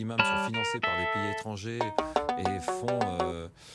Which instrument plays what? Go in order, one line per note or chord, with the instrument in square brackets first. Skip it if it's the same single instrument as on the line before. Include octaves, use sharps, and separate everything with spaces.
[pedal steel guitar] G3 C#5 A5 B5 F6
A#4
A4 E5
[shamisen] D#4
D#3
D3
B3
B3
F#3
G3
B3
F#3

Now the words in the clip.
imams sont financés par des pays étrangers et font euh,